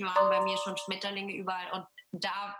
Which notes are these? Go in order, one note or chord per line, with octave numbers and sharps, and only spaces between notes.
D5 A#5 C6 D6 D#6